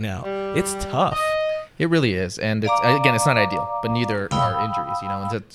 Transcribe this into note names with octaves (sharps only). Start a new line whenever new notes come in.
G3
D#5
D5 F5 A#5 D6
F5 G5 B5 D#6 E6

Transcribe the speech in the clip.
now. It's tough. It really is, and it's again, it's not ideal, but neither are injuries. You know, and it's